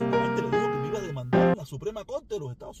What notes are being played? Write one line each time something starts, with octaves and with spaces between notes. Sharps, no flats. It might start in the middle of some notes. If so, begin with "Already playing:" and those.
Already playing: C3 G3 A#3
A#4
G#4
F3 C4 F4 G4